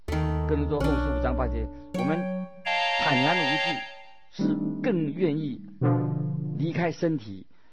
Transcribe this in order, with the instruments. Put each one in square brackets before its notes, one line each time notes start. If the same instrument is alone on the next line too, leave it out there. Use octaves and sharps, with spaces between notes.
[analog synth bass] D#2 [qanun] D#3 A3
[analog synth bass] B1 [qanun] C#4 D4
[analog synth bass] F#3 [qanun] C#5 G5
[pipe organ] C#5 D#5 F5 G5 A5 A#5
[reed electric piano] D#3 G3 A3 C4 D4 D#4
[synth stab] B2 D3 F3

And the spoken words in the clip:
：“哥林多后书五章八节，我们坦然无惧，是更愿意离开身体，